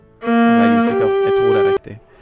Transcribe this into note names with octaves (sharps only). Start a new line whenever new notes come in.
A#3
G4